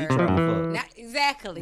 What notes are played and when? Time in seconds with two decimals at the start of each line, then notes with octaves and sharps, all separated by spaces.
0.10 C3
0.19 F3
0.28 F#2
0.37 E3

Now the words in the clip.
he trying to fuck. Not exactly.